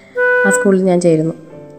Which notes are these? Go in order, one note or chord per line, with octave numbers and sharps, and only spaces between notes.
B4